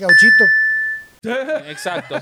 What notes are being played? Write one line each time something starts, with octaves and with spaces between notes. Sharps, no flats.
A6